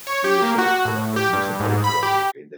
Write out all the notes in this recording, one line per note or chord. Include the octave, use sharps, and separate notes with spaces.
C#5
G4
A#3
F#4
A2
G4
G2
G#2
B5
G4